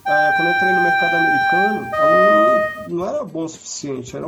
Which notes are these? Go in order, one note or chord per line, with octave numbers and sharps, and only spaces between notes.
G5
D#5